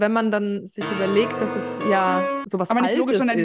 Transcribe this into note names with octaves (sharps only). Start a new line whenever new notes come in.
A2 D#3 A3 E4
B3 C5
A#2 F3 C#5 D5
C#4